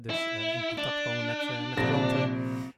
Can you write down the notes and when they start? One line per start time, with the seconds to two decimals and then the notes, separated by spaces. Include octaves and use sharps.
0.10 E4
0.78 D4
1.77 A#1 C3 A#6